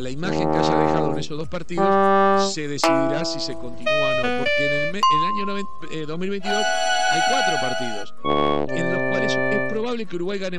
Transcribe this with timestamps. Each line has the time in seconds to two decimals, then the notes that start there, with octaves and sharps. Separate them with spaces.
0.25 D#2
1.79 G3
2.84 E3
3.86 D#5
4.23 B3
4.45 D5
5.03 C6
6.45 E5 F#5 G#5 F#6
8.25 D2 C#6
8.68 C3 D5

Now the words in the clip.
la imagen que haya dejado en esos dos partidos, se decidirá si se continúa o no, porque en el, año 2022 eh, hay cuatro partidos en los cuales es probable que Uruguay gane